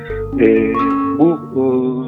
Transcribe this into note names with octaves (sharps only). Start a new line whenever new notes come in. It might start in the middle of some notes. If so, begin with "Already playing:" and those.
Already playing: E6
A4
C#4
A4
C#6
C#4 E6
E6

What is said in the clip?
E, bu e,